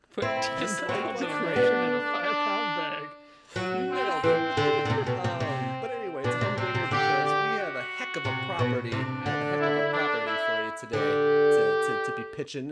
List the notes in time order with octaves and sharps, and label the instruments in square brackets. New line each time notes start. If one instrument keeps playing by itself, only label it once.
[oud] C4 [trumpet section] E4
[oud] C4 [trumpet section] F#4
[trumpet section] D4
[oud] B3
[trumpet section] D4
[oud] F#3
[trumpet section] C4
[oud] E3 [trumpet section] C4
[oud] D3
D3
[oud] C3 [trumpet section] C4
[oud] B2
C3
C3
[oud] B2 [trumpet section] D4
[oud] C3
[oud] C3 [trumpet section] C4
[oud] C3
[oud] D3 [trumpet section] G4
[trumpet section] G4
F#4
[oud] C3
B2
[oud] C3 [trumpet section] D4
[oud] D3
[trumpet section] E4
D4
E4
[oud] D3 [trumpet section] G4